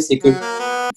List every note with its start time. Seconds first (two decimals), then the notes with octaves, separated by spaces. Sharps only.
0.23 F#3
0.41 A#3
0.60 B3